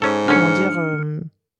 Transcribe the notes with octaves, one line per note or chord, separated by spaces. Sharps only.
G#2 C#4 A4
D3 C#4 D4 F6 C#7